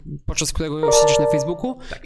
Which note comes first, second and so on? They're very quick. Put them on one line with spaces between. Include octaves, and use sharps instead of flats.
A#4 D5 A5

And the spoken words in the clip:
podczas którego siedzisz na Facebooku tak.